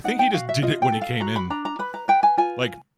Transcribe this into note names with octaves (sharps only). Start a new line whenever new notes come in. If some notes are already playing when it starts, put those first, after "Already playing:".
D#4 F#5
G5
F#4 F5
E5
F4 D#5
G5
A4
F5
F#4 A#5
B5
D4 A#5
A#5
B4 B5
A#5
B4 G5
G#5
F4 G#5